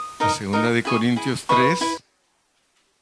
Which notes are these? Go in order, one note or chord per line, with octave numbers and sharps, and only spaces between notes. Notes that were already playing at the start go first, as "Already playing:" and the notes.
Already playing: D#6
D#4 A#4 D#5
D#4 A#4 D#5
E4 G#4 C#5
E4 G#4
E4 B4 D#5 C#6
E4 B4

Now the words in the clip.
a 2 de Corintios 3,